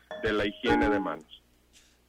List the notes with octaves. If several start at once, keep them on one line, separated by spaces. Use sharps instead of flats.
D#5
D4 G#4 C5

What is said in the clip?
de la higiene de manos.